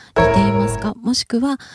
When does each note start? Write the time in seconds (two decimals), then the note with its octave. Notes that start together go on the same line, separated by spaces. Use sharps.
0.16 G1 A2 E4 A#4 C#5